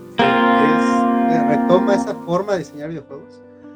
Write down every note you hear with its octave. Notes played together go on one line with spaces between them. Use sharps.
A#3 C4 F4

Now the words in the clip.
eh, es eh, retoma esa forma de diseñar videojuegos,